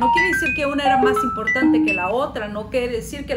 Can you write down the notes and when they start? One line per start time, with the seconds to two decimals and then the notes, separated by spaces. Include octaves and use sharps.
0.02 A#5
0.17 B6
0.33 G6
0.46 D#7
0.85 G5
1.03 G#4
1.16 E6
1.47 B6
1.62 D#4
1.88 E7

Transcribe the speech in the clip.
No quiere decir que una era más importante que la otra, no quiere decir que